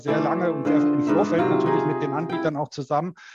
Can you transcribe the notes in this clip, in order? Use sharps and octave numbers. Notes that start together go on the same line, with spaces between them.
E3 A3 C5 D5
D3 F4 C5 D#5
G#2 B3 D#4 E5
C3 F#3 F4
D#4 G#4
E4 G5